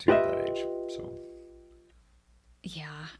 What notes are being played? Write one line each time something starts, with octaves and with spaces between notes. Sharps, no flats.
F4 G4 B4 D#5 E5